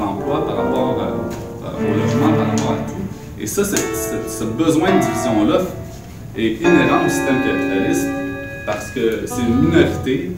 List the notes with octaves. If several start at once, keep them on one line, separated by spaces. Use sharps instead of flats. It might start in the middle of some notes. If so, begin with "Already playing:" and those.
E2 D3 F#3 E4 G4
G2 B3 C4 E4 A#4
F#2 A#2 E3 F3 G#3 A#3
A2 D3 A3 A#3 D4
E4 F#4 A4
B2 A#3 E4 F#4 E5 F5
C#4 D4 F4 G4 G#6 D#7
F1 G#2 B3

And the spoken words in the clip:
l'emploi, par rapport euh, euh, au logement, par rapport à tout. Et ça, ce besoin de division-là est inhérent au système capitaliste parce que c'est une minorité